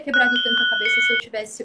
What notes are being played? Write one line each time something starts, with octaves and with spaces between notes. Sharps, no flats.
F#6
G7
F#6
C#7